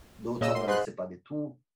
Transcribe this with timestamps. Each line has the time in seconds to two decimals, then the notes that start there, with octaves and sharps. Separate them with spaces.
0.41 A#2 C#3 D#5 E6
0.55 F#2 C6
0.67 G#2 B4 C6 F#6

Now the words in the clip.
d'autres on ne le sait pas du tout,